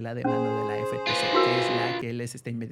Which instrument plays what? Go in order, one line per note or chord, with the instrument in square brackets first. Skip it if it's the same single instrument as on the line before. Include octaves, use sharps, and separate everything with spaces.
[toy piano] C#4 [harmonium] G#4 C5
[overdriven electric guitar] F4 B4
[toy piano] E4 F#4 A#4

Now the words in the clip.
la demanda de la FTC, que es la que les está